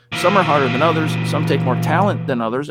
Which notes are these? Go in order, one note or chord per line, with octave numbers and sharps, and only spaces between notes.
A#2 E3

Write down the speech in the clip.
Some are harder than others. Some take more talent than others.